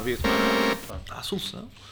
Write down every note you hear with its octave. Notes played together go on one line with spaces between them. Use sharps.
G3 A3 A#3 C4 C#4 A#4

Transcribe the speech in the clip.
B, mas não, pá, há solução,